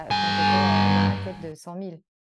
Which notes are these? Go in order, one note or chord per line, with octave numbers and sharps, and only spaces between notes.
G2 G#5